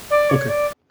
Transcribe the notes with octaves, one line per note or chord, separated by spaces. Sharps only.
D5
C#5
D5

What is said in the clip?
Okay.